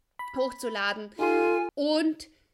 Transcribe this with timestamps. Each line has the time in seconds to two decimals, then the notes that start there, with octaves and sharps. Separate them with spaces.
0.19 B5
1.19 D#4 F4 G4 A4 G#5 C6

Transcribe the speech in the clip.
hochzuladen. Und